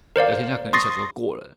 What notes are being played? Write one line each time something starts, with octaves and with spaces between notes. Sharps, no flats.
A#4 C5 D5 F5
C6 C#6 D#6 A6 A#6 C7